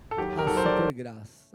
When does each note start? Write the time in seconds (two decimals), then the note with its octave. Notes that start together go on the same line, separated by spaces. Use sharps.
0.11 A4
0.17 D#2 D#3 F#3 G4
0.39 A#4
0.47 D#2 D#3 F#3 A4
0.57 C5
0.66 D5